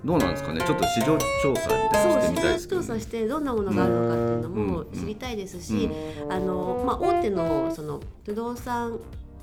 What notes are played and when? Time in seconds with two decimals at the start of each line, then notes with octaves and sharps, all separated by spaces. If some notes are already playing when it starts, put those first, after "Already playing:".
0.20 C#3
0.60 F3
0.82 F5
1.01 C3
1.20 C#5
1.55 E4
1.69 A4
1.94 G#3
2.36 E4
3.76 A#2
5.80 D#3
6.16 D3
6.66 B3
7.00 F4
7.36 E4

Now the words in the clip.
どうなんですかね？ちょっと市場調査みたいな市場みたいですけど、調査してどんなものがあるのかっていうのも知りたいですし、うん。あのまあ、大手のその不動産